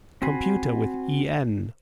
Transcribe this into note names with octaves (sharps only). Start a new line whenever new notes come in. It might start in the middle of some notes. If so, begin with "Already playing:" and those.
C4 F#4 G#5 B5 C6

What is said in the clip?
computer with en.